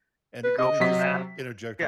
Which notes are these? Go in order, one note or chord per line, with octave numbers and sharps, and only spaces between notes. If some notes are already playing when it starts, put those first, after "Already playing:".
B4
D#5
C3 F#3 B6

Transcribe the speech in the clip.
And You go from just that- interject Yeah.